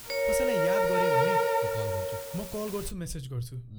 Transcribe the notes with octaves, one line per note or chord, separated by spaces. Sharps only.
A#4 C#5